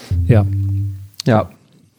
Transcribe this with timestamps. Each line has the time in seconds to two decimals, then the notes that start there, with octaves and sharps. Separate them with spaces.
0.11 F2
0.30 G2